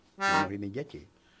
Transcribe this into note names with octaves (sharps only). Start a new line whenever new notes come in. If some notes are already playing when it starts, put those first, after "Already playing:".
G3
D#3